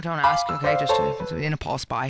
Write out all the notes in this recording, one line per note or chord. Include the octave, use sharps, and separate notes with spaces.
F5 G#5 B5 D6
E6
C5 D5 F5
A4 C5 C#5 A5
B4